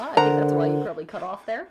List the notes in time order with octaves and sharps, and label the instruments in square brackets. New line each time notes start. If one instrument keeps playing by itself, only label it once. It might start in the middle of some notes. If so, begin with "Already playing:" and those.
[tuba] D3 [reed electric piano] A#4 C5 F#5 [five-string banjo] A#5